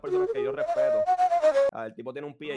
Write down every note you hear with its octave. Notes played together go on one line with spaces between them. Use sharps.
G#4
F#4
A#4
G#4
D#5
F5
D#5
F#5
F#5
F5
D#5
C#5